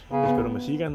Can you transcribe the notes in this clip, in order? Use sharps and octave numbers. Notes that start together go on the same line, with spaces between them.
C#3 B3
B3